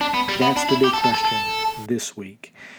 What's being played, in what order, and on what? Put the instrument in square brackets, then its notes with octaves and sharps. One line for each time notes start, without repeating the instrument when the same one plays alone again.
[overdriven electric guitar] D4
B3
G3
B3
D4
E4
G4
A4
A4
A4
A4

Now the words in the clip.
That's the big question this week.